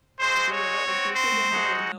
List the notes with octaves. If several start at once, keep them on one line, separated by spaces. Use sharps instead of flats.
G#3 C4 F#4 C5
C#5
C4 F#4
C5
G#3 C4 D#4 F#4